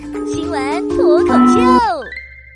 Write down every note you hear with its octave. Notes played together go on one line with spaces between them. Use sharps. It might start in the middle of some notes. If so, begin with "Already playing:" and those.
Already playing: D4
G#4
D4
F4
B3 B5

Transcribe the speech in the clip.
新闻脱口秀。